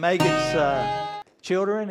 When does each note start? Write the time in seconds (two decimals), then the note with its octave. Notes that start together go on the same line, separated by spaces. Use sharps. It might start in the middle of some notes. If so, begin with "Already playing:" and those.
0.20 F1 D#3 D#4 F#4
0.72 G#4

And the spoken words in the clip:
Megan's uh, children,